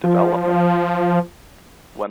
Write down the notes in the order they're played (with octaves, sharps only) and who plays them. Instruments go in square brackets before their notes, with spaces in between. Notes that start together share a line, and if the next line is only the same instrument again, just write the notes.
[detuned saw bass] F3